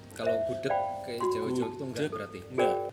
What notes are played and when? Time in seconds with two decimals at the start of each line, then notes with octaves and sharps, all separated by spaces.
0.23 C5 E5
0.69 C5 D5 F5 G5 B5
1.21 F#4 C6
1.62 A5
2.12 A4
2.58 F#4 G#4 A#4 C5 D5 G5